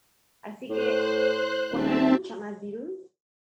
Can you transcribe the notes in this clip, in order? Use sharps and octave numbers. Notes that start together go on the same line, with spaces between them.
A2 C5 F#6
D#1 C4 E5 A5